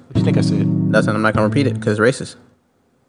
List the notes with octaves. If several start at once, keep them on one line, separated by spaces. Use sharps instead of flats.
A2 C3 D#3 F#3
A2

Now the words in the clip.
What do you think I said? Nothing. I'm not gonna repeat it because it's racist.